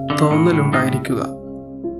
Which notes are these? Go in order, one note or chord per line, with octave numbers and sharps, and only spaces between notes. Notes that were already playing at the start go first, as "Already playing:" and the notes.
D3
A2
A2
A2 D#4 F4